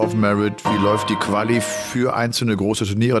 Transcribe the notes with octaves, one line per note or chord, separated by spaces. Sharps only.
F3
G1 G#2 A#5 C6
D#5